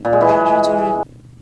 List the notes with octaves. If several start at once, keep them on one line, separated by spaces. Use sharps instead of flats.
A#2
G#3
E3
G#3